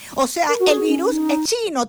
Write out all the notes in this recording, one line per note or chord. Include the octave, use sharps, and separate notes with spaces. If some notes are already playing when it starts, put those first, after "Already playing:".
A#4
F#4
G#4
C#4
D#4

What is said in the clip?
O sea, el virus es chino.